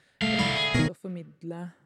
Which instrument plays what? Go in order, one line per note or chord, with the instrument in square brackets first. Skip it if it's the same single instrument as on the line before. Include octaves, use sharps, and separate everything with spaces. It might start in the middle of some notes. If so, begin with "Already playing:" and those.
[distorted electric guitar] C2 F5 [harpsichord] A3
[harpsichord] D3 E4 C#6
[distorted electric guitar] G#4
[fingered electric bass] B2 D#3 [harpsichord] A#4 C#5